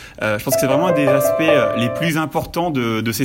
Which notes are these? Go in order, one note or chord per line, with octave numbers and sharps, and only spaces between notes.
E5
D5
C5
D5
E5
D5